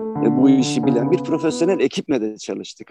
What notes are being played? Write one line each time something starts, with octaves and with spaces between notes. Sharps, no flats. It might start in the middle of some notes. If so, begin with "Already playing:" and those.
Already playing: A3
D3
D3
D3
C#3
B3
E4
B3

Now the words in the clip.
e, bu işi bilen bir profesyonel ekiple de çalıştık.